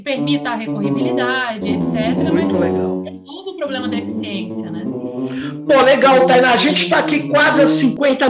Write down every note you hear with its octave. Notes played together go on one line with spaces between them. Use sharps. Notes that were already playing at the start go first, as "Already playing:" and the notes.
D3
D3
C#3
C3
B2
F#2
F2
E2
E2
F2
F#2
G2
G2
F#2
G2
G#2
G2
A2
G#2
A2
A2
G#2
A2
C3
B2
B2
C3
D3
D#3
F#3
F3
F#3
F3
F3
E3
D#3
C#3
C#3
D3
D#3